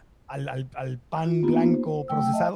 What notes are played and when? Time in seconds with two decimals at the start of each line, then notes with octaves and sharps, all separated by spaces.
1.26 F4
1.43 A#3 B3 D#4 F4 G4
1.69 C5
2.08 F#3 A3 G5 E6
2.33 D#5 E5 A5